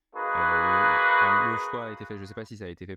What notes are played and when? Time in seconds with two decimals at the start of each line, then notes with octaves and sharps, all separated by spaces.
0.15 A#3 D#4 F#4 G#4 B4